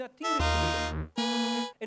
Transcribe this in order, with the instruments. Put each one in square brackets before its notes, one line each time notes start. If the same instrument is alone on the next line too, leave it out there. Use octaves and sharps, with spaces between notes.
[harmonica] A4 E5
[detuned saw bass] D#2 [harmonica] A#3 D#4 F4
[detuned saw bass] A#3 [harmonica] B4 G#5